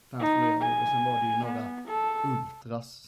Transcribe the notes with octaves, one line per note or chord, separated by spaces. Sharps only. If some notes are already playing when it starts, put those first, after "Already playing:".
D#4
G#5
B3
A4